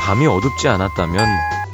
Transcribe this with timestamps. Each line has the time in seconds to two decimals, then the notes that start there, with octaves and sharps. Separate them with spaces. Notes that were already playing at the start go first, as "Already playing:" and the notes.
Already playing: C6 C7
1.19 G#5 G#6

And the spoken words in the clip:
밤이 어둡지 않았다면,